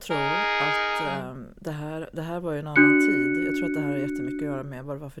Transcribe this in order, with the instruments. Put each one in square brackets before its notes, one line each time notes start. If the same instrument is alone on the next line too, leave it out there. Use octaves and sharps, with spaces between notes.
[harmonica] D#4 G#4 A#4
[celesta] D4 F#4 F#6 C#7